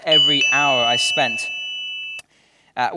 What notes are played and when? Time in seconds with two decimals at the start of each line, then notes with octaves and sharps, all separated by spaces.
0.12 F#7
0.41 E7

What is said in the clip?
every hour I spent. At